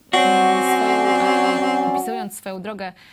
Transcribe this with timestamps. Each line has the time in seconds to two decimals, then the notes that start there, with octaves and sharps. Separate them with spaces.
0.13 F#3 C4 C#4 F#4 D5